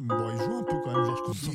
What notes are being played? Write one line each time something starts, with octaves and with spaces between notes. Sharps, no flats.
D4 F4 C5 D#6
D4 F4 C5
D4 F4 C5
D4 F4 C5 D6
C6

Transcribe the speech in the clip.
Bon, il joue un peu quand même, Georges Constanza.